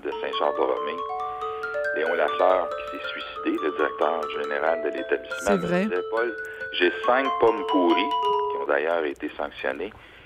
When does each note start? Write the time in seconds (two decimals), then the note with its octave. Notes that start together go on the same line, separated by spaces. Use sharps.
0.12 A4 A#5
0.33 C#6
0.44 D5
0.55 D6
0.77 A4 C6
0.98 C#6
1.09 F#5
1.20 D6
1.41 A4 D#6
1.63 F6
1.74 D5
1.84 G6
2.06 A4 F#6
2.28 D6
2.39 D5
2.50 D#6
2.71 C5 E6
2.88 E6
3.04 C5 F6
3.21 E6
3.36 A4 D#6
3.58 D6
3.69 A4
3.79 C#6
4.01 A4 D6
4.23 E6
4.34 A4
4.44 E6
4.67 E5
4.98 C5
5.30 C5 F6
5.52 E6
5.63 A4
5.74 E6
5.96 A4 E6
6.17 F#6
6.28 C5
6.38 F#6
6.60 C5 F#6
6.82 G6
6.93 A4
7.04 C#6
7.25 F5 C6
7.48 A#5
7.58 A4
7.69 B5
7.90 F5 B5
8.11 B5
8.23 G#4 B5
8.33 A#5